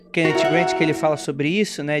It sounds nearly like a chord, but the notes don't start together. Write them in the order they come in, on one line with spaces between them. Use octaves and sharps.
F#4 A#4 E4 E5 F#5